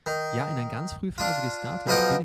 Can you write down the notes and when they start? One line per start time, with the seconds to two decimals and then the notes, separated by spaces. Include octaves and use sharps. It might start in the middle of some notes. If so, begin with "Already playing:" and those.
0.06 D#3
1.18 D4 F4
1.87 B1 F3 F4 D#5 F#5 G5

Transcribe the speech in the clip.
ja, in ein ganz frühphasiges Startup, ich bilde